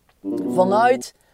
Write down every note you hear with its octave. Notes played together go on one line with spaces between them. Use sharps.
G2
A#2
F#2
B2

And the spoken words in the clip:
Vanuit